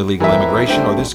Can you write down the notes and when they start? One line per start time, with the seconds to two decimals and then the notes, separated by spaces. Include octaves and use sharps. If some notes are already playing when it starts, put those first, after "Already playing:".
0.20 F2 E3 A#4 B4 E5
0.68 G3 A3 C4 D4 C5 G5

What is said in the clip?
illegal immigration or this